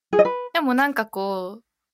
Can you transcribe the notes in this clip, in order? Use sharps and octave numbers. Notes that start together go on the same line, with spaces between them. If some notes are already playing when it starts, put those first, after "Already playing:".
G#4
D#5
B4